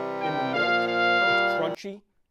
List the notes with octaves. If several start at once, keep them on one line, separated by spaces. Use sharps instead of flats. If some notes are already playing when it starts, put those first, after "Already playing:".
Already playing: C3 E3 G3
G5
A#2 F3 F5
F5
A#2 G3